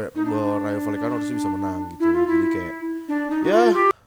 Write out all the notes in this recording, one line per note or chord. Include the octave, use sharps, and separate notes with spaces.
D#4
D4
E4
F4
E4
D4
D#4
F#4
F4
G4